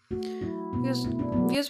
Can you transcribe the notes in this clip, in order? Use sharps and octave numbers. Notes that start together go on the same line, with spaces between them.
A3 F#4
F#3 E4
B2 B3
A3 E4
D4
F#3 B3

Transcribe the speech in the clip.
Jaz, jaz